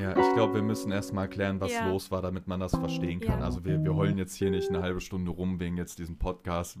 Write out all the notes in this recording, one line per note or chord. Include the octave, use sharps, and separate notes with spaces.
C#4 F#4 B4 A#5
E3 C4
B1 B2
D#3
G4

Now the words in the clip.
Ja, ich glaube, wir müssen erstmal erklären, was los war, damit man das verstehen kann. Also wir, wir heulen jetzt hier nicht eine halbe Stunde rum wegen jetzt diesem Podcast,